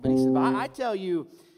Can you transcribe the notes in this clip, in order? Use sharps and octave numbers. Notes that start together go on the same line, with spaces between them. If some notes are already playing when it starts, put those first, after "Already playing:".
C3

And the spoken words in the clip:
But he said, I, I tell you,